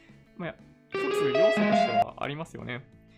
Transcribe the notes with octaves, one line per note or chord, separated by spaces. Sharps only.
G4
G#4
E5
G#3
F5